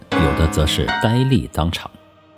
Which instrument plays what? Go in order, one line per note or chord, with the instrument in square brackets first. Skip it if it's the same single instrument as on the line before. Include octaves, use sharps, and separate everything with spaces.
[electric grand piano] G#2 [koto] C#4 B4 F#5
[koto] F5 F#5 [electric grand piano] A#5 G6 A#6